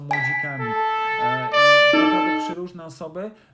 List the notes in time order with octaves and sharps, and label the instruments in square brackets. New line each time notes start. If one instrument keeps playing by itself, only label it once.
[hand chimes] G#5 B6
[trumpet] A4
D5
[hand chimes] D#4 [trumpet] A4